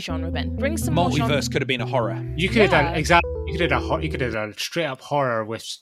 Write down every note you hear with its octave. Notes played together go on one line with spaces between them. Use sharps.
E2 C4
E2 B3
E2 A3
B2 B3
B2
B3
B2
B2
B2 F#4
B2 E4
C2
B2
C2
D#2
D#2 B4
A4
D#2 G4
F#4
D#2 E4
D#3